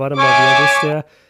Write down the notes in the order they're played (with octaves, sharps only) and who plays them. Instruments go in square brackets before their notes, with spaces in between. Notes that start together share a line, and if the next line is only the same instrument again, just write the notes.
[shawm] C#5 [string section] E5 G#5 D6